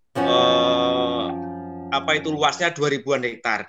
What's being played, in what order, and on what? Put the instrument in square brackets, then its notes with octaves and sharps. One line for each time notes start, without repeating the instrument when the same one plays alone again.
[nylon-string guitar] F#2 F3 C4 C#4 F#4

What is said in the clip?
eh, apa itu luasnya 2.000-an hektar.